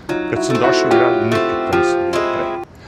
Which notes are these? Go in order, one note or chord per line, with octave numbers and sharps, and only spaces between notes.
F#3 D#4 F4
E4 F#4
A3 C4
E4 F#4
F#3 F4 G4
A3 C4
F3 F4 G4
G#3 C4 E4